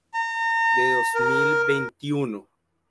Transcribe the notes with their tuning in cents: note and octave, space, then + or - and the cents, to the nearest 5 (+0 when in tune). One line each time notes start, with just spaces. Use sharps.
A#5 -35
A#4 +5